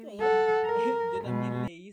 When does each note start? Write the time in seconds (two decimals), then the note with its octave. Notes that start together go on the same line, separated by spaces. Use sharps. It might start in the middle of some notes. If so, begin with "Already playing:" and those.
0.20 A4 F#5
0.65 A#4
1.25 B2 G#3